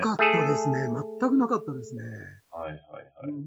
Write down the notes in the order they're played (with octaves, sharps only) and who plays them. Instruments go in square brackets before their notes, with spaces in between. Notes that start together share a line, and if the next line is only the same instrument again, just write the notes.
[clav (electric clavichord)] A3 G#4 A4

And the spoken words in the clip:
なかったですね。全くなかったですね。はいはいはい。